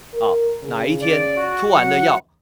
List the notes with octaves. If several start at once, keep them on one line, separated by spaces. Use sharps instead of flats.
A#4
C#3
D5
F#4
F#3 F#5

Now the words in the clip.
啊哪一天突然的要